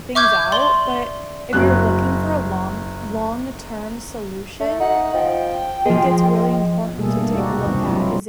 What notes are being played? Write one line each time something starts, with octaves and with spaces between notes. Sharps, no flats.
E5 C#6 D6 F6 G6 G#6
D5 C6 F#7 G7
F#1 F#3 F#6
A3
D#4 F#5
F3 G5
F3 G#3 G#4
B2 G3 A3 A#3 G#4 A4
A#3 D4 A4
D#4 F#4 G4 D5
C3 B3
E3 G3 C4 D4 F4
F#3 G#3 E4 F4